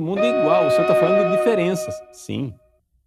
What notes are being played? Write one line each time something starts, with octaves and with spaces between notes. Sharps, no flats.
F#4 D#5